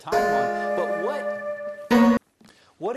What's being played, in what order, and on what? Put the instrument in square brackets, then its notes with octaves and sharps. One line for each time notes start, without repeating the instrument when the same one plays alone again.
[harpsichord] G#3 F4 [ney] D5
[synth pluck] A#3 B3 B4 [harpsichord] C#5 A#5